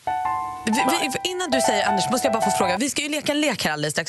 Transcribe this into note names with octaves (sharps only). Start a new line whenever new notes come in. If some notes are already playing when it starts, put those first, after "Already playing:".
F#5 A5
A5 C6
A5
G5 B5
E5 G5
F#5 A5
F#5 A5
E5 G5
F#5 A5
G5 B5